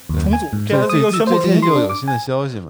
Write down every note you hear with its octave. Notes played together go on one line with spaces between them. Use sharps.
D#2
G#5
G#2
C5
D#6
E6
C5
F3
C6
D4
D6
G#5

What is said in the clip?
重组最，GSC 又宣布重最近又，有新的消息嘛？